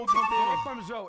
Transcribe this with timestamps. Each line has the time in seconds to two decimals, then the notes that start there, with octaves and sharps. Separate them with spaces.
0.08 D6
0.15 C#6
0.22 A5
0.29 A#5